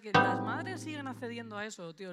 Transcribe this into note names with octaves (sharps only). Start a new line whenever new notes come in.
A2 G3 B3 C4 D#4